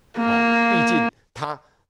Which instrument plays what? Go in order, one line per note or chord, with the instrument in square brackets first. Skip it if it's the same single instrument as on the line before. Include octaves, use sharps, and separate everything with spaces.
[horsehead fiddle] A#3